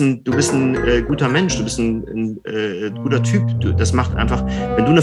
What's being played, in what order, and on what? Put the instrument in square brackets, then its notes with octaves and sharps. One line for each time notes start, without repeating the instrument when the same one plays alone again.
[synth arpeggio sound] G2 E3 F4 G4 A#4 F#6
G#3 A3 B3 E5
G#1 F4 G#4 B6
A#2 C#3
A#5 G6 D7
A#1 A2 C3
[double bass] A#2
F1
C2
B3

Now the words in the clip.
ein, du bist ein äh, guter Mensch, du bist ein, ein äh, guter Typ. Du, das macht einfach, wenn du eine